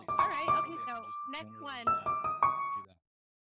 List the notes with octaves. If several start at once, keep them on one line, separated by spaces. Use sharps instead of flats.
D6
C#6
D6
E6
D6
D#6
C#6